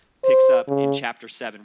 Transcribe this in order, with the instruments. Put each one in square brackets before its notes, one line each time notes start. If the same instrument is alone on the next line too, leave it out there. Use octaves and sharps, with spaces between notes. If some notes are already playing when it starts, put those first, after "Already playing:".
[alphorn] C5
C#3